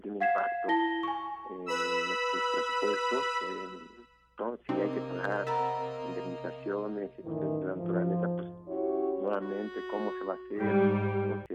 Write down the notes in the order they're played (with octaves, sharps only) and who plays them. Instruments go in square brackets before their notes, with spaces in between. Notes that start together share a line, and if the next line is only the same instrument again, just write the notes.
[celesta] F5 F#5 G#6 B6 C7 E7
E4 A5 A#6 G7
G#5 C#6
[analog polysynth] B4 B5 E6
[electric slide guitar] C3 [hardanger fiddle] A#3 D#5 [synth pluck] C4 D4 D#4
[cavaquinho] A#4 C5 F#5 [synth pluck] B5 E6 A6
[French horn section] F#2 A2 D#3 E3
F2 G#2 F3
C#4 E4 F#4 G4 C#5
[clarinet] F#4
[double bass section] G#2 [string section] G3 [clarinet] G5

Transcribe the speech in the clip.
tiene impacto en los presupuestos ¿no? si hay que pagar indemnizaciones y cuestiones de naturaleza pues nuevamente cómo se va a hacer no si